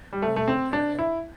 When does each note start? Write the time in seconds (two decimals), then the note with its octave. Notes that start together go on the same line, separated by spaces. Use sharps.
0.13 G3
0.22 A3
0.36 A3
0.48 C4
0.73 D4
0.99 E4